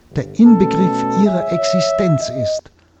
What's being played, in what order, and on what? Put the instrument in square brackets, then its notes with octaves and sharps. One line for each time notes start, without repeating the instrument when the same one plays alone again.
[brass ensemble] G1
[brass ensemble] B2 A3 C#4 [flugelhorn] A4
[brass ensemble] G#4 C#5 G#5 [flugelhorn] E5
[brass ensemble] C#5
D#5